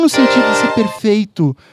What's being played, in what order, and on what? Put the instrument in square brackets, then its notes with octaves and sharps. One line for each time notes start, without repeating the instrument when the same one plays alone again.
[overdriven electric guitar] D4 [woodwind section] G4 A#4 [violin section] C5 D#5 A5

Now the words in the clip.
no sentido de ser perfeito,